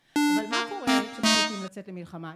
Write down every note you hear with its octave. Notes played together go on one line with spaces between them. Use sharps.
D4
A#3
A#3 C4
A3 D#4